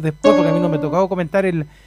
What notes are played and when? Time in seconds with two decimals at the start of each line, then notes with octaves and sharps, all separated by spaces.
0.24 D4 C#5